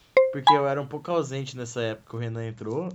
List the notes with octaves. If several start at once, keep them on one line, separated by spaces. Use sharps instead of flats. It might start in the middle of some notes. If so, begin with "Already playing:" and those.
C5
G#5 B5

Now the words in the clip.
Porque eu era um pouco ausente nessa época o Renan entrou.